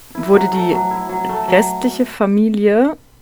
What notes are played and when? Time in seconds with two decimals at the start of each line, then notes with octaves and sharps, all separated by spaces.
0.15 E4
0.34 F#3
0.52 A3
0.72 F#3
0.91 E4
1.09 F#3
1.29 A3
1.48 F#3